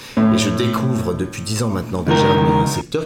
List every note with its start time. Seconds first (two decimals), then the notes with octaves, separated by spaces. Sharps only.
0.17 A2
2.07 C#2 D#3 A#4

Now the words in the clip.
et je découvre depuis 10 ans maintenant déjà mais un secteur